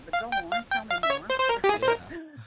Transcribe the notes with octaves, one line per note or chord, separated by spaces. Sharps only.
F5
G5
F5
G5
F5
E5
C#5
C5
C5
A#4
G4
G#4
C5
A#4